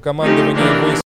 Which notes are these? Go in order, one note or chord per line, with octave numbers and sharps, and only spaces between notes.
F3 A3 C4 C#4 D#4 G4
D#3 E3 A#3 D4 G4 A#4